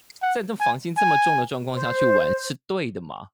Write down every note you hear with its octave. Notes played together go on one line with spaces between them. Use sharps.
F#5
G#5
G#5
C5